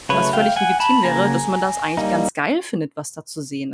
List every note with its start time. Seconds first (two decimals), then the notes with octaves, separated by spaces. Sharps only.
0.09 C#3 F#3 A3 B4 C#5
0.33 F5 G5
0.56 F#5 G#5
0.80 A5 B5
1.03 C#3 F#3 A#3 G#5 A#5
1.97 G3 A#3 D#4